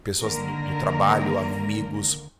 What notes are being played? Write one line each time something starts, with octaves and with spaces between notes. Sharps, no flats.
D3 D#3 A#3 A#4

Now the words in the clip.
pessoas do, do trabalho, amigos,